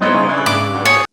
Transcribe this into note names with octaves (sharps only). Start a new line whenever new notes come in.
G3 B3 C4 D#4 E4 C#5
C#3
E3 D4 G#6
G#2 D6
G2 F#3
G#4 C#5